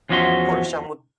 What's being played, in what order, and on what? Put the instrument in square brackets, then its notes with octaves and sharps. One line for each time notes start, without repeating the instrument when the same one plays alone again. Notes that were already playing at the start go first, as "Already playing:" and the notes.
[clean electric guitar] E2 F3 C#4 F#4 E5 C6